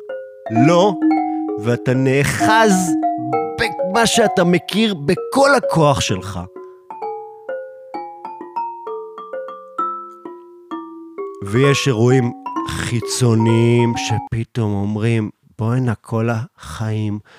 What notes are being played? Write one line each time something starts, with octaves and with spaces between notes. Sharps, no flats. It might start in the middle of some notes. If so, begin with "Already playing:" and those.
Already playing: G#4
C5
E5
D#4 F5
D#4
G5
F#5
G#4
C5
D#4 F5
F#5
D#4
F5
A#4 G5
G#5
C#5
G5
F5
F#4 F#5
F#4
A#4
C#5
F#4
F#4
A5
A4 G#5
C5
F4 G#5
A5
F4
A#5
A4 D6
D6
C5
D6
F4 E6
F4
E4 D6
G4
D#6
D6
B4 C#6
C#4
B5
E4 C6
G4
A#5
B4 B5
A#5
C#4
G#5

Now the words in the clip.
לא, ואתה נאחז במה שאתה מכיר בכל הכוח שלך. ויש אירועים חיצוניים שפתאום אומרים, בואנה, כל החיים